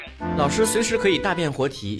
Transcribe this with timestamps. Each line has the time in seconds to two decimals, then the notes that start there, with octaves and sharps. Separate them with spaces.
0.21 F2 E3 F3 A3 D4
0.57 B4